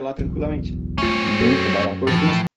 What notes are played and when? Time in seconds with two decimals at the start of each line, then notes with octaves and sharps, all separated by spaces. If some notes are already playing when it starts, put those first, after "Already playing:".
0.19 F#1 B1 E2
0.98 A3 C4 C#4 F4
1.41 F#2 F#4 A4
2.07 A2 E3 F3 A6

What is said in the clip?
lá tranquilamente. Né? Muito barato. Coisa que nós